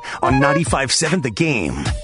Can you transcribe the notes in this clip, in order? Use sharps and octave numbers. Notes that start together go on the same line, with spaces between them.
F4
G#5
C#5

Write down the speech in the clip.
on 95.7 The Game.